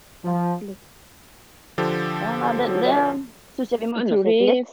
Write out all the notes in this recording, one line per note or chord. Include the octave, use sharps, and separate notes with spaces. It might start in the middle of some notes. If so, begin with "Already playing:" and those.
F3
D3 F3 G4 A4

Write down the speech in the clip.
absolutt. Ja, nei, det, det, syns jeg vi må undersøke litt.